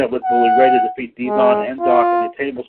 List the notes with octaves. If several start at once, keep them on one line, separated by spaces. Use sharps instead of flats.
F#5
G#3
F4